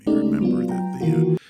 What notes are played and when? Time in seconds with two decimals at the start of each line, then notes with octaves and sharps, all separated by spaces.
0.07 G#3 A3 C#4 D#4 G4 D5
0.41 F#3 B3 F4
0.69 G5 A#5
1.01 D#3 E3 A#3 F4 F#4